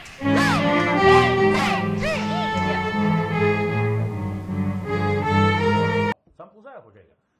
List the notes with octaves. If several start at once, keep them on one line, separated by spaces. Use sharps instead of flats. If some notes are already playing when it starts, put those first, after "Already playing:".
G#2 E3 C#4
A2 F3 D4
E2 B2 F#3 G4
G#2 D#3 F#3 G4
G#2 E3
G#2 E3 A4
F#2 D#3 F#3
G#2 E3
G#2 E3 G#4
A2 E3
G2 D#3 F#3
G2 D3 F#3
G2 D3 F3 G#4
G2 E3 A4
G#2 E3 A#4